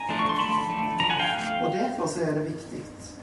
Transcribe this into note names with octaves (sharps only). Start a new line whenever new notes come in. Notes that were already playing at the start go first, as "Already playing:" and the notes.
Already playing: G#5 A#5
F3 A3 D4
C#6
C6
D3 F3 A3 A5 B5
D3 F3 A3
D3 F3 A#5
F#5 G#5
F5 G5
D3 F3 A3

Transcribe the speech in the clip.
Og derfor så er det viktig